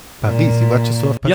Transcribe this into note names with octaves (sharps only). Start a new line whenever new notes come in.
A#2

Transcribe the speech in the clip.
Paris. Ich war schon so auf Paris.